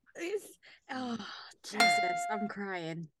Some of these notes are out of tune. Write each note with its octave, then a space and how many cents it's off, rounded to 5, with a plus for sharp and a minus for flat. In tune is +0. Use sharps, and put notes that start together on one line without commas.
F5 +5